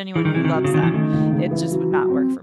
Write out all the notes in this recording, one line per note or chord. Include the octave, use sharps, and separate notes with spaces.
E3 G#4
D#3
C3 E3
D#3
F#3
C#3
D#3 C#4
E3
D#3 A3
C#2
C#3
E3
F#3
F#3
C4